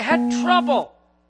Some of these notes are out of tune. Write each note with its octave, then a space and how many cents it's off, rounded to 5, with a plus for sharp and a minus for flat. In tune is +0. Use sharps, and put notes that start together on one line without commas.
B3 -40 G#5 +0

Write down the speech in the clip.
had trouble